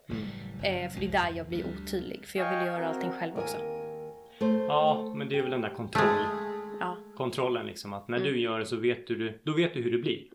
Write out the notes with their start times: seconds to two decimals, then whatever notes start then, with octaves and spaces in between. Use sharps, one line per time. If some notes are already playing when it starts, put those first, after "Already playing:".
0.10 F#1 A2 E3 G3
0.59 F#1 F#2
0.95 E1 C2 C#3 G#3
1.23 F2
1.51 D2 G3
2.37 D#5 F5 G5 G#5 C#6
2.76 C4 F#4 A#4
3.36 D#2 A#4 G#5
4.41 A3 C5
5.34 G4
5.95 G#3 A3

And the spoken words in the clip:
Mm. Eh, för det är där jag blir otydlig, för jag vill göra allting själv också. ja, men det är väl den där kontroll... Ja, Kontrollen liksom. Att när du gör det så vet du, då vet du hur det blir.